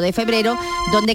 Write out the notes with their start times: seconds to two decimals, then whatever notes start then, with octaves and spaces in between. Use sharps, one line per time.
0.11 F4
0.41 C6